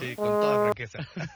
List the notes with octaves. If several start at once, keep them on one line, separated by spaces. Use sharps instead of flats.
G#3